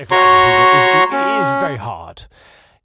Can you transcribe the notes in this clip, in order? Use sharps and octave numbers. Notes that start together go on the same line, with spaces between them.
F#4 C#5 A#5 C6 C#6
C#4